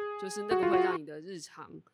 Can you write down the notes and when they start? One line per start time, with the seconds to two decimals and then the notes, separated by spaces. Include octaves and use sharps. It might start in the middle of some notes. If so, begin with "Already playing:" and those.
Already playing: G#4
0.51 F#4
0.63 F4
0.73 F#4